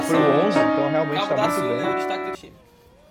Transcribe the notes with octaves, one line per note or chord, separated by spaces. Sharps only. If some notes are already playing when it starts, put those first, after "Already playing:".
Already playing: C#4 D#4
C4 D4
C#4 D#4
D4 E4
E4 F#4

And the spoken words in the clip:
sofreu Ciolo, 11, né? então realmente Cabo tá da muito Silva bem. é o destaque do time.